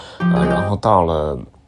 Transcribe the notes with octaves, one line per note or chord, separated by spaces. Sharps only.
F3 G4
G#4
G#3 C4
G4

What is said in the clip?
啊，然后到了